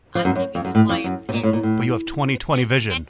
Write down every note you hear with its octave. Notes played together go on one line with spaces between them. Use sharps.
F3
F#2
F#2
F2
F#2
A2
F2
F#2
C3
A#2
A2
A#2
A2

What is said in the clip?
I'm giving you my opinion. But you have 2020 vision.